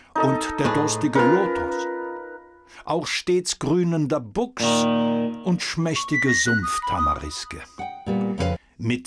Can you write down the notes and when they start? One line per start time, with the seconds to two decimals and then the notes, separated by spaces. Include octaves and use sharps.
0.15 D#4 A4 D#5
0.65 A2 G#4 B4
1.15 C#4 F4 A#4 B4
4.60 A#2 D#3
5.96 C#6
6.13 B6
6.27 A#6
6.46 F#6
6.63 D#6
6.82 B5
6.98 D#6
7.79 F#5 G5
8.06 A#2 G3 B3
8.38 F2 C#3 C#4 D#4 B4 F5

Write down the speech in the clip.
und der durstige Lotos. Auch stets grünender Buchs und schmächtige Sumpftamariske. Mit